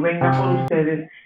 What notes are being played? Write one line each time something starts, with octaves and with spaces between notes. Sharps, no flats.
C3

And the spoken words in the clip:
venga por ustedes